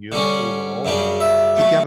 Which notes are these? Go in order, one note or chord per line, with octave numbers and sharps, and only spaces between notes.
D3 G3 C#4
F#2 C#3 G3 D4
E5
F#3 A3